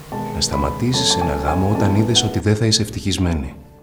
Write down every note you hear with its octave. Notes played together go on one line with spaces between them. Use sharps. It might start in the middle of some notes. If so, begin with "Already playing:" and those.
B2 G#3 B3 A5
B5
C#3 F#3 A3 A5
A5
G#5
G#5
F#2 E3 G#3 B3 A5
F#5